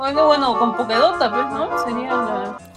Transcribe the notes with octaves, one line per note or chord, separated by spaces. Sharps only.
F#4 A4 D5
C#4
F#4 A4 D5
F4
G#4 D5 F5 G#5
F4
G#4 D5 F5 G#5
A3
D4 F4 B4 F5
A3
D4 F4 B4 F5
B3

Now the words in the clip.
Bueno, bueno, con Pokédota, pues, ¿no? Sería la.